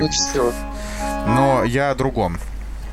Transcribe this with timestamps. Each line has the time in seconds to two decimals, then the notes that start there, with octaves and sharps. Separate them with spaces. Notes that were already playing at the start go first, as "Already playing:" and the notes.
Already playing: G#5
0.19 C#4
0.45 G#3
0.73 G#3
1.00 C#4 G#5
1.26 E4 G#5
1.44 A5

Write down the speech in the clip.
Ну, все. Но я о другом.